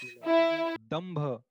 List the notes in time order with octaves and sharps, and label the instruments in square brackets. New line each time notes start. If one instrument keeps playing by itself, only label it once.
[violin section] E4